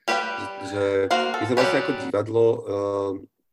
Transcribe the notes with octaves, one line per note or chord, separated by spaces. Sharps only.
G3 G4 B4 C5 G5
A#3 F#4 C5 F5
A4
F#3 G3 D4 G4 B4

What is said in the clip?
že, že my sme vlastne ako divadlo uh,